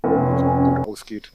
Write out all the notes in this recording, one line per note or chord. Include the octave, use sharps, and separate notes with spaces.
F1 C#4